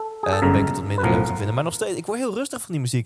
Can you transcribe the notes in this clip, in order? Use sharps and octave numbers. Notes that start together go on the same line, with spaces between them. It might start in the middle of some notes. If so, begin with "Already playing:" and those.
Already playing: A4
G#4
A4
G1 F#2 C#3 A#4
B4
B1 A2 F3 A#4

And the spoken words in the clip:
En ben ik het wat minder leuk gaan vinden. Maar nog steeds, ik word heel rustig van die muziek.